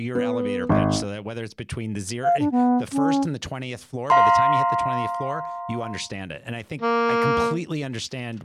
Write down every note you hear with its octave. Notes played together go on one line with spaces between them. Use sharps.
B3
G#1
F5
D4
B3
C#4
F5 A#5 C6
A#3